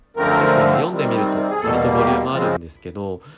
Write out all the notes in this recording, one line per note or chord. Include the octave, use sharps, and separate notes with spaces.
F#2 D3 F3 A3 C4 A#4
C3 D#3 G3 C4
G#4
E2 B2 G3 A#3 A4
G4
C#3 F3 G#3 C4 F4